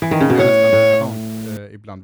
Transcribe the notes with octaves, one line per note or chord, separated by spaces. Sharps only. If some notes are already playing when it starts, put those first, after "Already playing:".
E3
D#3
C#3
B2
A2 C#5
A2